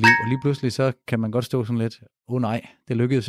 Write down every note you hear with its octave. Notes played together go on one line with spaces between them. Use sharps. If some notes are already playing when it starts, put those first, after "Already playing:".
A#5 G6 G#6 A#6 C#7